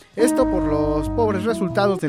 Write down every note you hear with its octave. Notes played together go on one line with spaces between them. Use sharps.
A3 D#4
G#1
G2
G#1
G2
A3
F#3 E4
B2
F#4